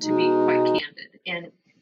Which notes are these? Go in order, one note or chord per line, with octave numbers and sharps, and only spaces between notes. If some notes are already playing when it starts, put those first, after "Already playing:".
B2 G#3 D#4